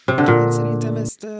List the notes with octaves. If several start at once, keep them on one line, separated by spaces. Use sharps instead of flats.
C3
D3
A#2